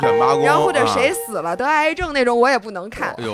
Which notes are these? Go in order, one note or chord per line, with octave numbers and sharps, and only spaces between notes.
A#4 G5